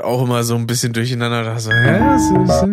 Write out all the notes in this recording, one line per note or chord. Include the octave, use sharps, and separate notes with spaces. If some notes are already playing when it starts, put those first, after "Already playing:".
A#1 G#6
A2 A3
G1 D2 D#4 A5
C3
D#2 C#5 D#5 F5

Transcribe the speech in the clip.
auch immer so ein bisschen durcheinander. Da so, hä, sind